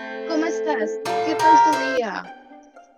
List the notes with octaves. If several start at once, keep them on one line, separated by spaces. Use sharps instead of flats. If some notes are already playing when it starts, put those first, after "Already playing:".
Already playing: A3 C4
A2 G3 F4 A4
G4 A#4
C5 E5